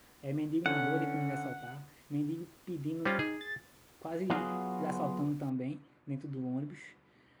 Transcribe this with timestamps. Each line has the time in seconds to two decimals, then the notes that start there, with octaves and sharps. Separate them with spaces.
0.66 D3 C#4 F#5
3.05 G3 C#4 F4 C5
3.19 D#4 G#4
3.41 A6
4.30 F#3 B3 F4 F#4 G#4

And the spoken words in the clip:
É mendigo na rua tentando me assaltar. Mendigo pedindo, quase assaltando também, dentro do ônibus.